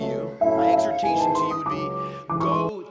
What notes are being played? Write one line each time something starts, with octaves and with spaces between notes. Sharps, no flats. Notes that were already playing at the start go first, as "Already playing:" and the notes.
Already playing: C#2 C#3 F#3 A3
A2 F#3 A3 C#4 E4 E5
F5
E5
F5
G#2 D#3 G#3 B3 E4 G#5
A5
C6
D#6
C#2 C#3 F#3 D6
A1 G#2 E3 D6
C#6
C6